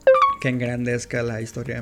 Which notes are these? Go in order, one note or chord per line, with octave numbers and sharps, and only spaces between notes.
C5
D6
C#6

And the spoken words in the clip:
que engrandezca la historia.